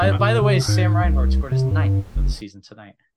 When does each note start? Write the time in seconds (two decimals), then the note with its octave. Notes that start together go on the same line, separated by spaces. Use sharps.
0.02 G2
0.19 A#2
0.41 C3
0.68 G#2
1.04 C2
1.52 C3
1.71 G2
2.15 F#1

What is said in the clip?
by the way, Sam Reinhart scored his ninth of the season tonight.